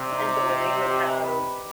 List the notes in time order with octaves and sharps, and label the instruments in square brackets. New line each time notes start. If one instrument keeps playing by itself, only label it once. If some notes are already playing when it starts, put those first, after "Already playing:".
Already playing: [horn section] C3 [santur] D5
[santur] D#4
D#4
G4
B4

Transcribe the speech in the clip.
And so when they would have